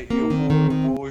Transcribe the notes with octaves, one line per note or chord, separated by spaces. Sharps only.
A#3 C4
D#4
D#3 C4
D#3
D#3